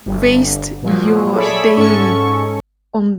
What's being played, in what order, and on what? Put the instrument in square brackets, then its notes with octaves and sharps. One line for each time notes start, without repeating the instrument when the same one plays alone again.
[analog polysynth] G1
A#2 F3 F#3
G#4 A4 C#5 D5 E5 B5
G#2 C#4 A4 C#6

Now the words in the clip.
waste your day on